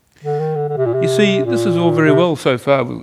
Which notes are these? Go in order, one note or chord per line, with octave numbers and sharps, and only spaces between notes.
D3
D#3
D3
D3
C3
A#2
C3
A#2
C3